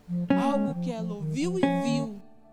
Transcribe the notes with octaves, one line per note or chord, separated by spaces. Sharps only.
F3
F#3 C#4
A#3
G#3
D#3
F3
F3
D#3
F3
F3 C#4
D#3